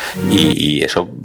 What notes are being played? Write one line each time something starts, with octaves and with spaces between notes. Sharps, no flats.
G2 D3 F#3 A#4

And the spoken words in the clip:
y, y eso